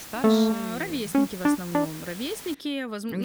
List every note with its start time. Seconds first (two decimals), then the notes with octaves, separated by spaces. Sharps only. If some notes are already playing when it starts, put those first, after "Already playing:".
0.24 A3
1.15 C#4
1.45 D4
1.75 D4